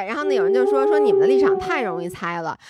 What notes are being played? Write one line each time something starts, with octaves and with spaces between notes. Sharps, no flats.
G4
G#4
G4
F#4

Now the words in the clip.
然后呢，有人就说说你们的立场太容易猜了。